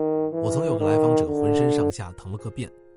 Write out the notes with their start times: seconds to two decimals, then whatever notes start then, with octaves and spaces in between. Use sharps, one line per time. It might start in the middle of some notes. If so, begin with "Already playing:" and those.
Already playing: D#3
0.33 E3
0.80 D#3
1.28 D3